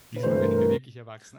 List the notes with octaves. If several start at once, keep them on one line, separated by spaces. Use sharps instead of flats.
B4
G2 E3 A3 C5
A#4
A#4